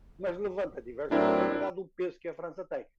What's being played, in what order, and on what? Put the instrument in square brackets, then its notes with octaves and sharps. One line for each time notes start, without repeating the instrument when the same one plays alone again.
[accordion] A2 F#3 C4 [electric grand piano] D4 E4 A#4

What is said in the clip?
mas levanta diversos problemas, dado o peso que a França tem.